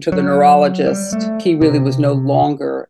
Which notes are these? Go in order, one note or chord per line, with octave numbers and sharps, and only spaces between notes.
F#3
G3
A3
C3